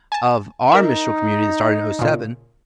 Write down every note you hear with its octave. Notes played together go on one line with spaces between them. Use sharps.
G#5 A5
D#4 A#4 E5
A#2 C#3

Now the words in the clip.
of our missional community that started in 07,